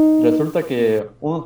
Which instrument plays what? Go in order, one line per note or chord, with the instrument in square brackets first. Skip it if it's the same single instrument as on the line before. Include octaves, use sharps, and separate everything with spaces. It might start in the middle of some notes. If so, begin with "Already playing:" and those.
Already playing: [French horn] D#4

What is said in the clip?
resulta que